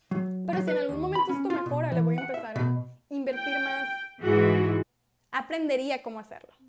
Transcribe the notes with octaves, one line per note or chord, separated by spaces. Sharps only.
F#3
F#3
B4
D#2
B5
C#4
F4
B2
E3
F#5
E5
B2
G5
G#2 E3 F#4 G#4